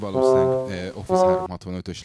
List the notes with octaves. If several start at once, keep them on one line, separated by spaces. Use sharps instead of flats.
C3
F#3